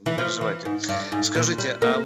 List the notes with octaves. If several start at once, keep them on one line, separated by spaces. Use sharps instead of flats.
E3
F3
E3
G#2
G2
G#2
A#2
G3
A#3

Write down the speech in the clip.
не переживайте. Скажите, а у